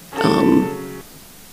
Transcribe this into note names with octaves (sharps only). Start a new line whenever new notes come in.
C#4 A4
C#3
F#3